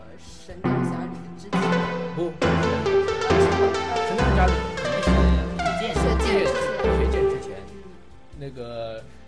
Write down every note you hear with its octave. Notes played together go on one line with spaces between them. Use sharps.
C3 F3 B3 F4
C3 F3 B3 F4 B4
A4
B4
F2 E3 A3 C4 F4 B4
A4
G4
A4
A4
F2 E3 A3 C4 F4 G4
G4
A4
A4
C2 C3 F3 B4
A4
C5
D5
C5
C5
C2 C3 F3 D5
F5
E5
C2 C3 E3 G4
A4
G4
C5
B4
G4
C2 C3 E3 A4
G4